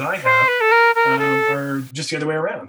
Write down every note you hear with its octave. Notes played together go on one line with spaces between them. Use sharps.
C5
B4
A4
A#4
A#4
A4